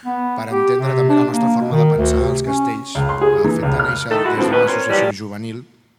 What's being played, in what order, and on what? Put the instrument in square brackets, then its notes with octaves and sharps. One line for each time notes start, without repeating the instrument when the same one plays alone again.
[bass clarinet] B3
G4
C3
D4
A#3
B2
D#3
D2
C3
C#4
[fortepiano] C#2
C6
G#4
E3
C#2
F6
[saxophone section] A2 D#3 A3 D#4 A4
G3 G#3 E4 F#4
A2 D3 F3 F#3 B3 C4
D#2 B2 B4
C4 A#4 C5 C#5
A#2 E3 F3 G3